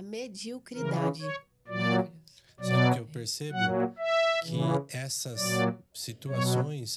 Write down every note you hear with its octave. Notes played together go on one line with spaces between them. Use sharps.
C#3 E3 A#4
C#5
A#2 F#3 D5
B2 F#3 D5
A#2 F#3 F#5
E5
C#3 E3
A#2 F#3 D5
B2 F#3 C#5